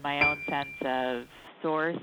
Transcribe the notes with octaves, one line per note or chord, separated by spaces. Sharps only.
D7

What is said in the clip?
my own sense of source